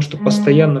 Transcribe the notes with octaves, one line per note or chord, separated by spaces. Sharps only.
G#3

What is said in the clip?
что постоянно